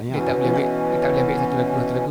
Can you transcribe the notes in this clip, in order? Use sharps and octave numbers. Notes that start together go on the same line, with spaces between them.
B2 E3 C#4